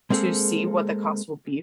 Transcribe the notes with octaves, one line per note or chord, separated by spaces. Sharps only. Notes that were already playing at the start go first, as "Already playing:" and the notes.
G#3 A#3 C4 G#4 A4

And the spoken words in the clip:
to see what the cost will be